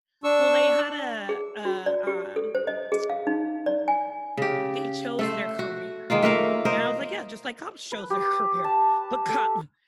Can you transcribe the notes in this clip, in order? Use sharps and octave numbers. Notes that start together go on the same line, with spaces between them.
D4 C#6 E6
G#4
F#4
D5
G4
A4
C5
D#5
G#4
F5
D#4
D5
G#5
C#3 G4
A3 A4 C5
F#4
D#3 G#3 A#3 F4
A3 A#3 A#4 F5
A#4 C5 D#5
B4
G4
A5
A4